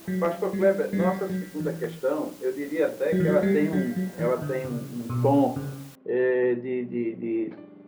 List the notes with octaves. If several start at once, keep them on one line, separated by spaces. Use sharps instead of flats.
F#3
G3
G3
F#3
F#3
E3
F#3
E3
F#3
G3
F#3
F#3
E3
D3
C#3
B2
C#3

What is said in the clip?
Pastor Kleber, nossa segunda questão, eu diria até que ela tem um, ela tem um, um tom é, de, de, de,